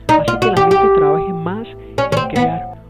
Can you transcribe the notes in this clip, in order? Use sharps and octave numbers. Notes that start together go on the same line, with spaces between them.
D#4
F4
F#4
G4
G4
C#4
C#4
C4
B3